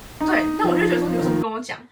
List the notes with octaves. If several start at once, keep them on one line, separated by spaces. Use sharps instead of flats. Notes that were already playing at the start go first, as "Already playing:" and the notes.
D#4
F3
F3
D#3